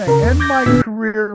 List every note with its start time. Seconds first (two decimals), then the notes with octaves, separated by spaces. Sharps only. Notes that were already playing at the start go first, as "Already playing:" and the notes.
0.07 C#3 A#4
0.22 E2
0.40 D6 G6 G#6 A#6
0.66 A1 A#2 D3 B3 E6 B6